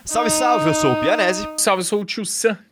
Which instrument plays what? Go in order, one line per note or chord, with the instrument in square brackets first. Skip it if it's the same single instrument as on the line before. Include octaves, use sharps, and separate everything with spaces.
[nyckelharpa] D#4 D#6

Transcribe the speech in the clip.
Salve, salve, eu sou o Bianese. Salve, eu sou o Tio Sam.